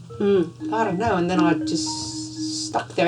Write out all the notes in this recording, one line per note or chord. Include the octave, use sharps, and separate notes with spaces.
A#4
C#6
D#4
F5
F5
D#4
C#5
A#5
D#4
D#4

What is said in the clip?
Mm. I don't know. And then I just stuck there.